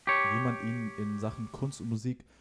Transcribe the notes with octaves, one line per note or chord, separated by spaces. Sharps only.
G4 C#5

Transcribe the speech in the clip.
jemand ihnen in Sachen Kunst und Musik